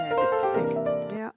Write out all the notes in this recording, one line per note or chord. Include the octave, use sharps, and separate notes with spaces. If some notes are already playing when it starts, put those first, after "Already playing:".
Already playing: F5
A#4
C5
A#4
A4
G4
C3 E3 A#3 D4 A#4
A#4
E5
D5